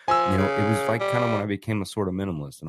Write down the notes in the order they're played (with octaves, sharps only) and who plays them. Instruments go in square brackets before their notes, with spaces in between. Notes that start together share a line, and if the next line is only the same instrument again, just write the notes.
[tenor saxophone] F3 [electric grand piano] G#5 E6
[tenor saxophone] C#3
G3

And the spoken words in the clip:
you know, it was like kind of when I became a sort of minimalist and